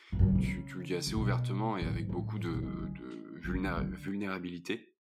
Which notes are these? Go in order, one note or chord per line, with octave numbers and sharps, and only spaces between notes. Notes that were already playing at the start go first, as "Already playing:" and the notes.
G#2
F#2
G#2
B2
C#3
A2
B2
A2
G#2
A2
B2
F#3
G#3
G#3
F#3
E3
D3
C#3
D3